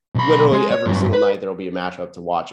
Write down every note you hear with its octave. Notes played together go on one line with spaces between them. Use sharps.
B1 B5
G#3
C#5
G2 F#3
B4